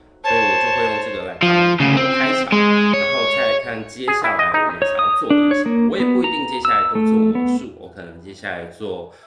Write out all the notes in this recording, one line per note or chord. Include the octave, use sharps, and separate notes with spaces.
C5 C#5 A5
F3
D2 C#3
C4
G#3
C#5
G#4
E4
D#5
D#4
C#5
D#6
D4
C#5
A#3
B3
A#5
E6
A3
B3